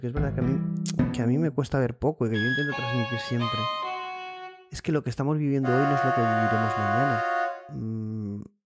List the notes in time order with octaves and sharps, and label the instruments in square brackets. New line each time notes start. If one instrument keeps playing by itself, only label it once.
[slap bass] G#1
E3 G3
B2 B3
[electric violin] G#6
C#5 G#5
D#5 C6
F#4
[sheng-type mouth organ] F4 F#4 C#5 D#5 F5 F#5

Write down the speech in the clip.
que es verdad que a mí, que a mí me cuesta ver poco y que yo intento transmitir siempre. Es que lo que estamos viviendo hoy no es lo que viviremos mañana. Mm,